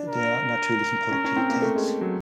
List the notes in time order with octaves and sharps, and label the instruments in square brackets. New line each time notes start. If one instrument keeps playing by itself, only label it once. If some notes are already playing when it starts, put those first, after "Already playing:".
Already playing: [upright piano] D4
[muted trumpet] A#4
[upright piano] C#4
C#4
C4
A#3
A3
G#3
F#3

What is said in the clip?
der natürlichen Produktivität.